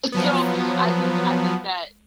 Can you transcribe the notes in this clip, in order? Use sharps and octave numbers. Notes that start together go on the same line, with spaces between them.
F3 F#3 B3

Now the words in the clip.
Yes. So I think I think that